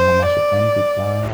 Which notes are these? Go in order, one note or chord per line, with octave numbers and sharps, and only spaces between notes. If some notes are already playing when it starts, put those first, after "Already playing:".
Already playing: C5
D5